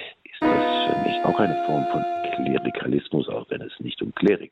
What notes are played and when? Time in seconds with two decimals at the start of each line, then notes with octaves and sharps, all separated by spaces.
0.42 B3 D#4 F4